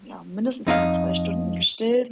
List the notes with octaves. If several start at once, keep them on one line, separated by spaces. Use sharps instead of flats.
F2 D#4 E4 F5